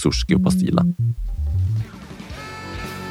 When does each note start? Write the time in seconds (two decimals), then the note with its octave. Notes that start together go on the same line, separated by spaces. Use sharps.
0.14 A#1
0.29 F#3
0.72 F3
0.99 A#2
1.17 E1
1.38 D2
1.54 F#2
1.68 A2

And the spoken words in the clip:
surski och pastilla.